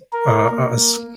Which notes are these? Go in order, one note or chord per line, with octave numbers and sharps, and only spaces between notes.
A#4
A#3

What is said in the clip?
a, az